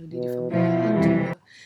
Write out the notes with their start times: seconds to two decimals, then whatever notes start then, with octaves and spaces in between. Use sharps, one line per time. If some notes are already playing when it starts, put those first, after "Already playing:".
0.14 B2
0.51 B2 F3 E4
0.94 F2 C3 E3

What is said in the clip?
die die Familie hat. Mhm. Oder